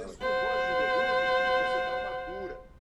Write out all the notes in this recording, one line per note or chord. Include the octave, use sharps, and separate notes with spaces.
C5 F#5